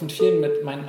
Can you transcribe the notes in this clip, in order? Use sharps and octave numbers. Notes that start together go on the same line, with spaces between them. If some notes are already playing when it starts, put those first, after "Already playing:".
A4